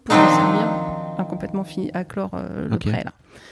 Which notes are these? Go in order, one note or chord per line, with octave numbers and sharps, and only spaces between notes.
D#3 F3 F#3 C4 D4 D#4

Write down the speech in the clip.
pourrait me servir à complètement fini, à clore euh, le prêt là.